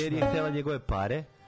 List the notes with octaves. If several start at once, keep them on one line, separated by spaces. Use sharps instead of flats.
C#4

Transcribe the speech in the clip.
jer je htela njegove pare.